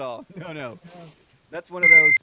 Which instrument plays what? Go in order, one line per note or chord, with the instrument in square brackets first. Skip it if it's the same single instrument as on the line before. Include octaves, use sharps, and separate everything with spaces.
[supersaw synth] C7